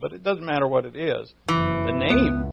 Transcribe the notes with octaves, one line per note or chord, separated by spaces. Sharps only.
F#1 F2 E3
C#2 B3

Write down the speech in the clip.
But it doesn't matter what it is. The name